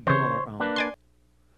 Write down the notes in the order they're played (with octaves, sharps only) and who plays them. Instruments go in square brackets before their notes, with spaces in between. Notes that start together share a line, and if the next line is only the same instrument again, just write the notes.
[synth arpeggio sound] C#3 E3 [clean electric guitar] C5 C#5
[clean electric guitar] A#3 D4 B4
[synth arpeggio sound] D5 G#5 C6